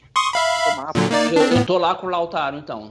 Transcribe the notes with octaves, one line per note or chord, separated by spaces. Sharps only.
C6 C#6 D#6
E5 F5 B5
A#2 D3 F#3
A#3 D#4 D5
C4 D4
A2 B3